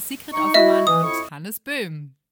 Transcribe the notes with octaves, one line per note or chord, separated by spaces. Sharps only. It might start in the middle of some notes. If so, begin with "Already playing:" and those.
D#4 C#6
E4 F#4 D#5 E5
E3 D#6
F2 E4 C#6